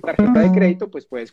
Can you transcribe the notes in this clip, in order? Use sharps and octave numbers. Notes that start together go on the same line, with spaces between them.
G#3
B3
A3
F#3